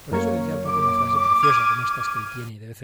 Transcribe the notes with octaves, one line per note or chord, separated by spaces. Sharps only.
F#2 A#3 C#5
D6
F6 G#6 D#7